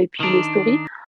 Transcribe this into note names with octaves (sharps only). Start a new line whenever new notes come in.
D#3 D4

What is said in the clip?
et puis les stories.